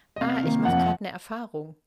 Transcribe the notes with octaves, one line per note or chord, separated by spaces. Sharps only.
D#5
C3 F5
D#3 A#3
F2 F#5